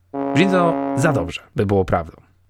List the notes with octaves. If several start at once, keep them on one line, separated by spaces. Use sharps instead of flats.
C#3